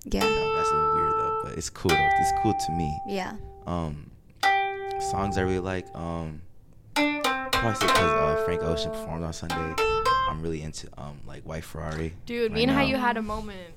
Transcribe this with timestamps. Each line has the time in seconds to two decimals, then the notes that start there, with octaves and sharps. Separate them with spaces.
0.21 A4
1.89 G4
4.43 G4
6.96 D4
7.24 C4
7.53 C4
7.81 A3
7.88 C4
7.95 A3
9.50 C4
9.78 A4
10.06 C5